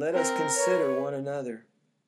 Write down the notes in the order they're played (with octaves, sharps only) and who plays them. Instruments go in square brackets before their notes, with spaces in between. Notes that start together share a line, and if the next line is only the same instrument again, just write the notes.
[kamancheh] C4 [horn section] A#4
[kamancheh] B4 [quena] C#5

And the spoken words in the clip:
let us consider one another,